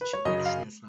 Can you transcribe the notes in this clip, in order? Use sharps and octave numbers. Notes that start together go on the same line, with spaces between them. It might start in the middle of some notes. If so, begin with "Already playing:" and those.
B4
C#5
F#2 C#3 F#3 D#5
F5